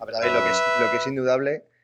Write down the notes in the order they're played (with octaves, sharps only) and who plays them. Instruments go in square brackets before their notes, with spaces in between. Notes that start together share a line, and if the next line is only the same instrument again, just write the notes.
[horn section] F#2 F#3 C#4 B4 E5